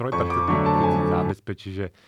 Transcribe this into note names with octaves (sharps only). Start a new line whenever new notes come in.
F2 C#6
D6
D3 F#3 A3 C#6
A5
F2 G#5